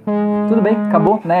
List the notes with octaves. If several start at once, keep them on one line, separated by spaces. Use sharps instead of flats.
G#3